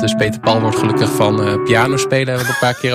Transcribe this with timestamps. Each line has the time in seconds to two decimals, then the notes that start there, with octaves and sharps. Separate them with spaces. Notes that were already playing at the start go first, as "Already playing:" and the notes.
Already playing: B2 A3
0.43 A2 B3
0.60 B2 D4
0.73 F#4
0.77 C3 E4
0.93 D3 F#4
1.01 E4
1.10 F#4
1.87 F#4
1.92 G4